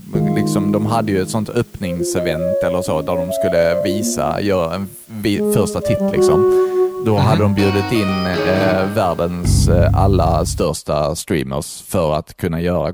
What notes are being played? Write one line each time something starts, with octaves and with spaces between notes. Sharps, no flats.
D#3 G#3 F4
C5
F4
D#5
C#5
C#4
C#5
E5
D5
C5
F4
A#3
G#3
D5
G3
F#4
G2
C4 D#4 F#4 A#4
D#5
G4
D#3 G3 E4 G#4 C#5
A2 D3 C#5
G1 C#2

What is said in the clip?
liksom, de hade ju ett sånt öppningsevent eller så, där de skulle visa, göra en vi, första titt liksom. Då hade de bjudit in eh, världens eh, alla största streamers för att kunna göra